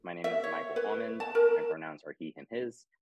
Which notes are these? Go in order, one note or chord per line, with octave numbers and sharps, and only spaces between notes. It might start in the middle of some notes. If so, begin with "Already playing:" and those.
E5
C#5
B4
A5
A#4